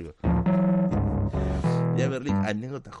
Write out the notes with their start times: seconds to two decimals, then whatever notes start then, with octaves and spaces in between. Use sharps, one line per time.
0.24 A1 D2 A#2 F3
0.46 E3 F#3
0.91 G1 C#2 G#2
1.33 F#1 C#2 F#2
1.64 B2 E3
2.29 G2